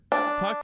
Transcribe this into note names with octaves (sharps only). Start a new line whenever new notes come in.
D4